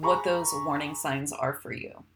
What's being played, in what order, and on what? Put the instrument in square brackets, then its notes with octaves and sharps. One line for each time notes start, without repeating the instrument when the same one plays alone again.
[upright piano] G#4 A#5 B5 C#6